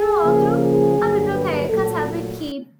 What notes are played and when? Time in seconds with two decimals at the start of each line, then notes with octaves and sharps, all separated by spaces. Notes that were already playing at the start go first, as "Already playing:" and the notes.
Already playing: G#4
0.22 C#3 F3 A#3
0.60 G#4
0.96 G2 D3 F#3 A#3
1.33 B4
1.70 A#2 F#3 A3 A4